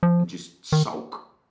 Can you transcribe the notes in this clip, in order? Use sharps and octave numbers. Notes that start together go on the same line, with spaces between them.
F3
D#3